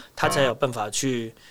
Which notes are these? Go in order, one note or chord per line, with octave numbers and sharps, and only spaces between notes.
B1